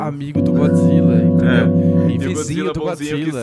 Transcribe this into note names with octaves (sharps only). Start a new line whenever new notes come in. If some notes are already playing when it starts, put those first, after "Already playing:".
G2 E3 F3 B3 C#4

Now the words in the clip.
amigo, do Godzilla, entendeu? E E o vizinho Godzilla do bonzinho que Godzilla.